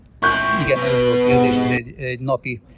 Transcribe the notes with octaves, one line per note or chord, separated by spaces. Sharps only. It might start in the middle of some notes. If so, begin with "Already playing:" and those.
A#2 E4 C#6 G6
B2 B4
G#2 C3 B3